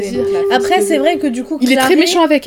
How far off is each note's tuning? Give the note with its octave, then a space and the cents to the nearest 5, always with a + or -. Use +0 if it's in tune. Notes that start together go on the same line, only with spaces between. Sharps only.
G4 +20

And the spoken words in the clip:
ressaisir, là, faut Après, se c'est vrai que du coup, Il est très méchant avec